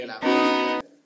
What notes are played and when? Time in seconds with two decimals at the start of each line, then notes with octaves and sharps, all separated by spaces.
0.23 B3 C#4 D#4 F#4